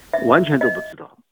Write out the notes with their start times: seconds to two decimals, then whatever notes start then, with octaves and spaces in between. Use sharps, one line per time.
0.14 E5
0.61 D#5